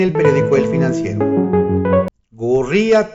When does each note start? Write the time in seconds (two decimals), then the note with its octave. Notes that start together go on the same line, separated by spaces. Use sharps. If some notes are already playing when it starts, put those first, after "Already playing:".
0.08 D#3
0.15 A4
0.25 A2 B4
0.41 A2
0.57 A3
0.73 E3
0.89 E4
1.05 G#2
1.21 C#4 G#4
1.37 F#3
1.53 F#2 G#4
1.69 F#2
1.85 F#3 B4
1.93 C#5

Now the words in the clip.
el periódico El Financiero. Gurría